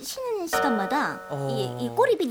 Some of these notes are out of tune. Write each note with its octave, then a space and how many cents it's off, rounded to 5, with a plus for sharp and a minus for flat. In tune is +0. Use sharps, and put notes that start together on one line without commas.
F#3 +5 A#4 -25 D#5 -45